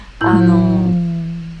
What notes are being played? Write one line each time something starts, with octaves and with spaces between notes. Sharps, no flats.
A2 E4 G6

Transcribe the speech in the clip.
あの